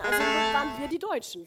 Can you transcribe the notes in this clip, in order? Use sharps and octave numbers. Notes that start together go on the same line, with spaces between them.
G#3
G#4
A3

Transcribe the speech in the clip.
Also waren wir die Deutschen.